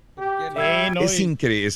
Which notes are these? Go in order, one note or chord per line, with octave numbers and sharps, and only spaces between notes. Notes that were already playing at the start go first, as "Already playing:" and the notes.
G4
G3 E5 E6 G#6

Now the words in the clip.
Por si quieren. Sí, no, es y- increíble.